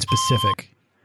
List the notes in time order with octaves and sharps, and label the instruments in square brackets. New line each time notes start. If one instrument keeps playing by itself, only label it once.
[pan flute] C6